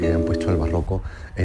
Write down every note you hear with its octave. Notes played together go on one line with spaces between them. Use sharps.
B3 D#4 E4 G#4 D5